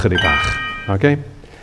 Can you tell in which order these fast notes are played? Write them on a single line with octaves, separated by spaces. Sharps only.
G6 F#7 A#6 D7 D#6